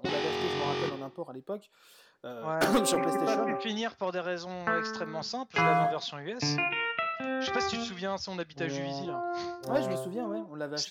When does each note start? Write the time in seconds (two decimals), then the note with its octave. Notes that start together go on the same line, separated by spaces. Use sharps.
0.05 F#4 G#4
2.63 C4 C#4 G4
4.67 A3
5.56 E3 G#4 F5
6.42 D3
6.58 F4
6.72 A#4
6.99 E5
7.20 C4
7.47 G4
7.73 A#3
8.56 C#3
9.04 F4
9.63 C3
10.14 E4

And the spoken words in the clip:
on l'avait acheté, je me rappelle, en import à l'époque, euh, Ouais. sur J'ai pas PlayStation. pu finir pour des raisons extrêmement simples. Je l'avais en version US. Je sais pas si tu te souviens, ça, on habite à Juvisy là. Ouais, je me souviens, ouais, on l'avait acheté.